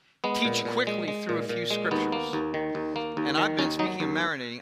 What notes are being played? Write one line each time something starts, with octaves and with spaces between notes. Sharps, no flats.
G#3 B3
A#2
A#2
G#3
G#3
A#2
A#2
G#3
D#2 B3
A#3
D#2
D#3
D#2
A#3
D#2
D#3
D#2 C#4
F#3 D#4
D#2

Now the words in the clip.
teach quickly through a few scriptures. And I've been speaking of marinating.